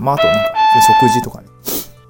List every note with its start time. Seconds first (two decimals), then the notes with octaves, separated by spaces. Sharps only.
0.18 E5
0.56 A5